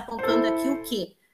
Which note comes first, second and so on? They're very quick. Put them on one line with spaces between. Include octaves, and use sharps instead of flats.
C5 A4 E4